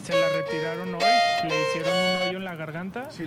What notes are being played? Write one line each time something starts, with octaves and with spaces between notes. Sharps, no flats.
C#5
A#4
D#5 F5
A#4 C5
C#5 F#5